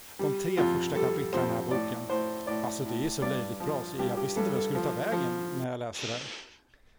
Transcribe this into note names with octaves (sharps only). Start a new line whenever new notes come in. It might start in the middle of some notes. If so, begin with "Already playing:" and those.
G3
F2 F4
G3 A4
F2 C5
A2 D5
A2 C5
A2 D5
A2
G2 D5
F3
G2 G4
G4
G2 A4
A4
F3
F3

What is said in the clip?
de tre första kapitlen i den här boken. Alltså det är så löjligt bra så jag visste inte vad jag skulle ta vägen när jag läste det här.